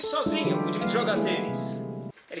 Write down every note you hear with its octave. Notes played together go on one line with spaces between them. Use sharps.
A4
G3 G#3 D4 E4 F4
D3 E3 F#3 F4 G4 A4
G3 A#3 B4 F5
G#3 A3 B3 E4 G#4
C3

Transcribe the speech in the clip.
sozinho. O indivíduo joga tênis. Ele